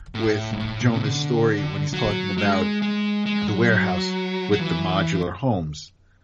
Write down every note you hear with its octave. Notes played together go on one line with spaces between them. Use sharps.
A2
G#2
A2
B2
C#3
D3
F#3
G#3
G#3
G#3
F#3
F#3
E3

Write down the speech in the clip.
with Jonah's story when he's talking about the warehouse with the modular homes